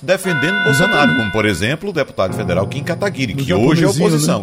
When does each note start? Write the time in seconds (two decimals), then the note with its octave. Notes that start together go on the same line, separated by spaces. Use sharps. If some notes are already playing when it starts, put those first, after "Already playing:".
0.23 B4 F5
2.28 G#2 B2 F3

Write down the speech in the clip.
defendendo Bolsonaro, Exatamente. como, por exemplo, o deputado federal Kim Kataguiri, que hoje é oposição.